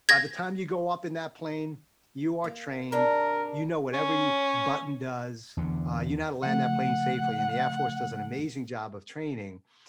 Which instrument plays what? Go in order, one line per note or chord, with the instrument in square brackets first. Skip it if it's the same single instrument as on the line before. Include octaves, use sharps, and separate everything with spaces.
[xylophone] G#6 A#6
[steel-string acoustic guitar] A#3
[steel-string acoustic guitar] G#2 C3 D4 [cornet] A#4
[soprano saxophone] C#4
[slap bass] E2 D3
[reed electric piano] C#3 F3 A3 [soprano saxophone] F#5